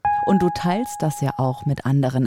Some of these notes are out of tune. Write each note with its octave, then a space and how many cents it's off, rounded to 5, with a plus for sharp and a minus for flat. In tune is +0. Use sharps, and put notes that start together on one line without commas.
G#5 -10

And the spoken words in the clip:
Und du teilst das ja auch mit anderen.